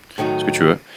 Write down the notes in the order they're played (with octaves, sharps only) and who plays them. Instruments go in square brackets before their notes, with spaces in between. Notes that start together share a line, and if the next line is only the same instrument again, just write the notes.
[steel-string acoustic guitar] A2 D#3 F#3 D#4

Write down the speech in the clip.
ce que tu veux.